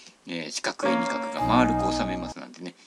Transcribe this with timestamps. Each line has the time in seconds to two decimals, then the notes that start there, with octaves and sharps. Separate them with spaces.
0.83 A#3 C#4
1.38 B1 D#4 G#5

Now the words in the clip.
えー、四角い二角が丸く収めますなんてね。